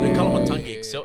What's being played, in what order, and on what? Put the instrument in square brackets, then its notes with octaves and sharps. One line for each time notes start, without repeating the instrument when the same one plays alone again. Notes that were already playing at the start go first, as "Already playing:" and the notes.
Already playing: [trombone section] C2 B2 F#3 A3 D4